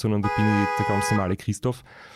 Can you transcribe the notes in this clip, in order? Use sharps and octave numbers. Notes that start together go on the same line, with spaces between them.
G#4 B4 G#5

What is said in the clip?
sondern da bin ich der ganz normale Christoph.